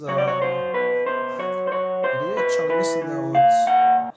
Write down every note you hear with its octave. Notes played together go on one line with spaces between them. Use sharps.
F#3 C#5
D5
C#5
F#3 C5
B2 B4
B2 C5
F#3 C#5
C5
F#3 C#5
C3 C5
C3 B4
E3 B4
E3
A#2 F5
A#2 F#5